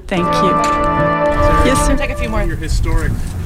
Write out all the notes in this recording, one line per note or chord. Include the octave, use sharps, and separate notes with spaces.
A2 E3 D4 D5